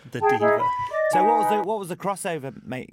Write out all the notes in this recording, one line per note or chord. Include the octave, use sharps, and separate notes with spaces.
G#4 G5 A5
D#4 E4 G#4
B5
D5 D#5 D6
D#4 B4 G#5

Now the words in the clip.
The diva. So what was the what was the crossover, mate?